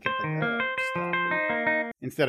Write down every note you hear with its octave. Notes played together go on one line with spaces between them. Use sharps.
C5
D#3
A#3
C5
C5
F3
C5
D#4
A#3
D#4